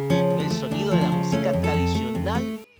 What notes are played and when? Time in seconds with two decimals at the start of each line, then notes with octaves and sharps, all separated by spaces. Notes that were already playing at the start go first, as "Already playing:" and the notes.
Already playing: C#3
0.10 F3 C#4
0.30 D2
0.40 D4
0.50 A3
0.71 D2 D4
0.91 F3
1.01 D4
1.12 C#3
1.32 A3 C#4
1.53 F2
1.64 A4
1.74 F2
1.95 A3
2.15 F2
2.35 A3